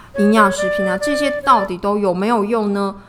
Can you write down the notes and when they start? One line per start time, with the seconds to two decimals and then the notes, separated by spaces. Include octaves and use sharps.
0.14 C#5
0.35 C#5
0.57 D5
1.00 D5
1.43 C#5
1.57 D5